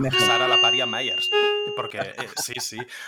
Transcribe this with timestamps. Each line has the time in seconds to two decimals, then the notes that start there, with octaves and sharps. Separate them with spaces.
0.13 F#4 F7
0.53 F7
1.33 G#4